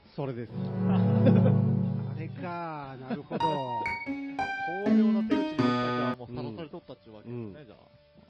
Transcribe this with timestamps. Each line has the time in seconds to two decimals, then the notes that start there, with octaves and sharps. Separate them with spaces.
0.47 A2 C#3 E3 F#3 A3
3.40 A#5
3.86 C#7
4.06 C#4
4.39 G5
4.86 A3
5.31 D#4
5.59 B2